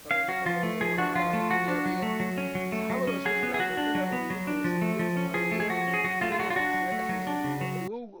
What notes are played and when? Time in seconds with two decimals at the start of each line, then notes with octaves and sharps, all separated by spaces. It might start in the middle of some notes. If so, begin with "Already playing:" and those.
0.11 C#4 F5
0.28 F#3 F#4
0.46 F3 F4
0.63 A3
0.81 F3 G#4
0.98 D4 F#4
1.15 F3 F4
1.33 A3
1.50 F3 F#4
1.68 D4
1.86 F#3
2.02 A3
2.20 F#3
2.38 C#4
2.55 F#3
2.72 A3
2.90 F#3
3.07 C#4
3.25 F#3 G#4
3.43 B3
3.54 G#4
3.59 F#3 F#4
3.77 D4
3.95 F#3
4.12 B3
4.30 F#3
4.47 D4
4.64 F3
4.82 A3
4.99 F3
5.17 C#4
5.34 F3 G#4
5.52 A3
5.60 G#4
5.69 F3 F#4
5.87 C#4
5.94 G#4
6.04 F#3 F#4
6.21 A3 F4
6.32 F4
6.39 F#3 F#4
6.50 F4
6.56 D4 F#4
6.74 F#3
6.92 A3
7.09 F#3
7.27 D4
7.44 C#3
7.61 F#3